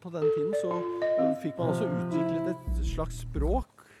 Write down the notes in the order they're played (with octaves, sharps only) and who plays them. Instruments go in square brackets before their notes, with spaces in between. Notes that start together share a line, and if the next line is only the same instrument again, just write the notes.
[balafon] A4
D5
F4
D#5
C4
[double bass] C3 F3
E4
[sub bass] A#1
D#1
A#1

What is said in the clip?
på den tiden, så fikk man også utviklet et slags språk,